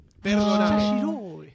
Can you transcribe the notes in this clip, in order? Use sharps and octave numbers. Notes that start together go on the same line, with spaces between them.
G#3